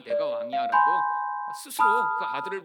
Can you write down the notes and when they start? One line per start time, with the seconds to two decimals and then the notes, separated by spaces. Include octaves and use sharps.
0.10 D5
0.53 F5
0.72 G#5 B5 C6 G6
1.79 A5 B5 D#6 F6